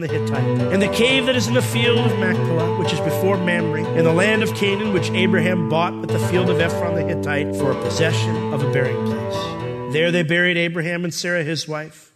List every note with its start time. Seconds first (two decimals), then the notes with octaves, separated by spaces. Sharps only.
0.09 A2 A3
0.35 B2 B3
0.59 G2 G3
0.83 E2 E3
1.09 D2 D3
1.34 A2
1.47 B2
1.59 A2
1.72 B2
1.84 A2 A3
1.96 B2 B3
2.09 A2 A3
2.34 B2 B3
2.59 A2 A3
2.84 G2 G3
3.09 A2 A3
3.34 A2 A3
3.59 A2 A3
3.84 B2 B3
4.09 A2 A3
4.21 E2 E3
4.34 A2 A3
4.47 A2
4.59 B2
4.66 E3
4.72 D2 D3
4.84 E2 E3
4.96 A2 A3
6.09 A2 A3
6.22 G2 G3
6.34 B2 B3
6.46 A2 A3
6.59 G2 G3
7.59 D2 D3
7.72 E2 E3
7.85 G2 G3
7.96 A2 A3
8.10 A2 A3
8.34 A2 A3
8.60 B2 B3
8.85 A2 A3
9.10 G2 G3
9.34 E2 E3
9.60 B2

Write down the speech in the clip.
the Hittite, and the cave that is in the field of Machpelah, which is before Mamre, in the land of Canaan, which Abraham bought with the field of Ephron the Hittite for a possession of a burying place. There they buried Abraham and Sarah his wife.